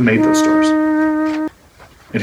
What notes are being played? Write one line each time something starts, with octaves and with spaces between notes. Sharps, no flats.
D#4